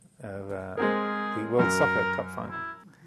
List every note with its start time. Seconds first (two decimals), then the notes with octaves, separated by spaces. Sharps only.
0.77 G#3 C4 G#4 A#4
1.59 F#2 A#4
2.51 E4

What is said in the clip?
of uh, the World Soccer Cup final,